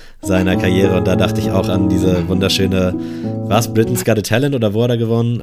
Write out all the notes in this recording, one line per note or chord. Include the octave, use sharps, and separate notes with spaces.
D#4
A2
G#4
A2
A2
D#4
E3
B3
B3
E4
A2
B3
F#3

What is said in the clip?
seiner Karriere. Und da dachte ich auch an diese wunderschöne war es Britain's Got a Talent oder wo hat er gewonnen?